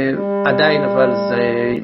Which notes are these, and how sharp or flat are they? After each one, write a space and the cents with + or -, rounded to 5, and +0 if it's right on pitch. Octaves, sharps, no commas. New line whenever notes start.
G3 +35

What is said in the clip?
עדיין אבל זה